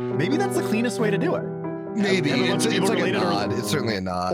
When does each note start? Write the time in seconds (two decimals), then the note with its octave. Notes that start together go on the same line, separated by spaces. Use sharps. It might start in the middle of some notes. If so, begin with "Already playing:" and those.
Already playing: B2
0.11 G3
0.32 B3
0.55 G3
0.77 G3
0.99 E3
1.21 E3
1.43 G3
1.64 E4
1.87 G3
2.08 B2
2.31 B3
2.52 D#3
2.74 G3
2.97 G3
3.18 G3
3.41 G#2
3.63 G#2